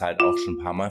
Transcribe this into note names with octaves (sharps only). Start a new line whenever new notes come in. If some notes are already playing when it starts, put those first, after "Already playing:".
F4